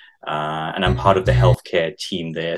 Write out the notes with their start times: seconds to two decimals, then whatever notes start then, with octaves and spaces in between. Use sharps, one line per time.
0.86 B1 B2
1.06 A2
1.26 B1 B2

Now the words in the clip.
Uh, and I'm part of the healthcare team there.